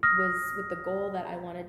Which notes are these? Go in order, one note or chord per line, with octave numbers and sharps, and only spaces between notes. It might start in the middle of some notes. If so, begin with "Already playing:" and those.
D#6 F6 A#6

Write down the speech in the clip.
was with the goal that i wanted